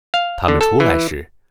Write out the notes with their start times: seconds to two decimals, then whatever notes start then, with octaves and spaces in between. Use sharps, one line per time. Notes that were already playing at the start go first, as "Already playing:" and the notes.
0.14 F5
0.48 D3
0.61 A4
0.80 E3